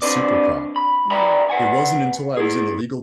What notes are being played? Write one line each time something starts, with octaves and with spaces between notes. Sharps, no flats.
C4 D4 B4 D5
B5
B4 D5 E5 G5 A#5 B5
B4 F#5 G#5
E4 G#4